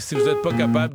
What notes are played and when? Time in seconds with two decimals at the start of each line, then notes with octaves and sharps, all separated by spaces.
0.15 G#4
0.50 A#2